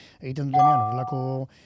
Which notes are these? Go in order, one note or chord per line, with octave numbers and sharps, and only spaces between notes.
F#5
D6
A5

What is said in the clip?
Egiten dutenean, horrelako